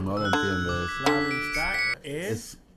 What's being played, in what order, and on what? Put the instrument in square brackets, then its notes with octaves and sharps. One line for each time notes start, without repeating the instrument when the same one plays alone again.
[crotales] E6
F#6
[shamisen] D3 [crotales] G#6
[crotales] E6
D6
B6
[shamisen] D3 [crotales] B6
[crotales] D7
C#7
B6
C#7